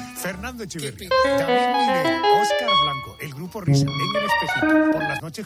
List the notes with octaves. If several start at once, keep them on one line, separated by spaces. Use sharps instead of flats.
C5
C#4
B3
G#5
C4
E4
G#4
D5
C#6
C#3
C#6
D5
A#5
F#5
D#4
G#5